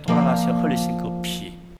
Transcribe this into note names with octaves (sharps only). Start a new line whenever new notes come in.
F3 A#3 D5